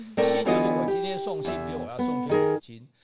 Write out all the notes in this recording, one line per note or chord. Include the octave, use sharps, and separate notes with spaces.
A2 A3 C4 A4 A#4 D5
D3 E3 B3 F4 F#4 D#5
G4
E2 E5
B3
D#3 G#4 A#4